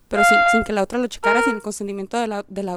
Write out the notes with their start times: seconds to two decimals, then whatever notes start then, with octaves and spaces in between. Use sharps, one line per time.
0.17 F5
1.24 A#4